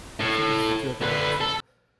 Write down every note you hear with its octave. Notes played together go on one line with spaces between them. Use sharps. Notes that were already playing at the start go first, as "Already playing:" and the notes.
A2
D3 B4
A4